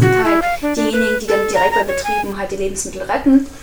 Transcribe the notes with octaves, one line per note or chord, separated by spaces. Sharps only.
F#4
E4
F5
D4
D4
B4
A4
A#5
A#5
C#5
G#5